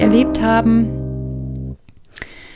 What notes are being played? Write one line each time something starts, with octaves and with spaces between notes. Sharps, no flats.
C2 C3 D#4